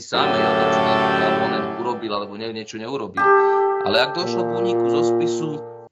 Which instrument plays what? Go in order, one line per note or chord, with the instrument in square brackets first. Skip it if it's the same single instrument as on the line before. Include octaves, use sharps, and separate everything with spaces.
[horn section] F#2 A2 D3 G4 A4
[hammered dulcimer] G4 A4
[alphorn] A#2